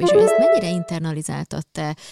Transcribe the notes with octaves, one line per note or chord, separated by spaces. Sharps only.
F4
D5
G#4
A4
E5